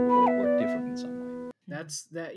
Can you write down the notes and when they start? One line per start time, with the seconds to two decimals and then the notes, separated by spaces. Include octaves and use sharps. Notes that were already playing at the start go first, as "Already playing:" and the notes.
Already playing: B3
0.10 B5
0.27 E5
0.44 D5
0.60 E5